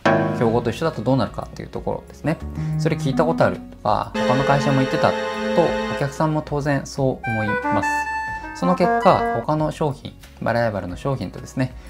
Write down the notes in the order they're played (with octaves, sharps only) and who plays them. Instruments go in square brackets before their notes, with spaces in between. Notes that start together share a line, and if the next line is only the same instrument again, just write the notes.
[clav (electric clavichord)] G#1 A#2 E4 C#5 G5
[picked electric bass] D2
D#3
D#3
B3
[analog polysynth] A3 G#4 C5 A5 F#6 A#6
[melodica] G5
B4
D4
A5
A5
D#4
C4
A#3
B5
A#3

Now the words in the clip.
競合と一緒だとどうなるかっていうところですね。それ聞いたことあるとか他の会社も言ってたとお客さんも当然そう思います。その結果他の商品バライバルの商品とですね